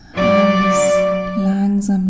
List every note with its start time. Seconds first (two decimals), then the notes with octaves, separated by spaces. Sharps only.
0.14 F#3 D5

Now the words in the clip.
alles langsam